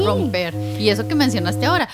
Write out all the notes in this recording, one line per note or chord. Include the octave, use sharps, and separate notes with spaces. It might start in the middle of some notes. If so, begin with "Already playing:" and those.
Already playing: G2
G#2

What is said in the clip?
romper. Y eso que mencionaste ahora,